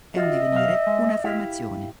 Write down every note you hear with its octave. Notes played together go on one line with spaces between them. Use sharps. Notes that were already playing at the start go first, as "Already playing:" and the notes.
F4 F#4 D#5 E5
B1 F#2 F5
G#3
E4 G4 F5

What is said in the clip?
È un divenire, una formazione.